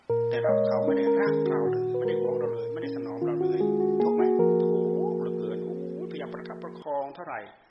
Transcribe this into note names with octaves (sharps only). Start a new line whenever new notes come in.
A#2 A#4
D#5
G#3 C#5
C#4 A#4
A#4
D#3 G#4
F#4
A#2 F#4
B4
G#3 A#4
B4
A#2 A#4
C#4
D#3 F4
F#4
G#3 G#4
F#4
A#3 G#4
F#4
F3 A#4